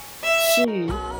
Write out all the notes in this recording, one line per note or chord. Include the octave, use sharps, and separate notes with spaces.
E5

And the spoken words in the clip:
失语、